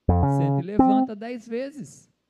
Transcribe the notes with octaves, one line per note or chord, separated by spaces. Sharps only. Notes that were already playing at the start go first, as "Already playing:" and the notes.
F2
C#3
C4